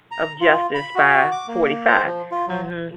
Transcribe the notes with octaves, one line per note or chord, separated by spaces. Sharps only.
A#5
F4
B5
F#4
D6
A#3
C5
F3
F4
F#3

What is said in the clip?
of justice by 45. Mhm.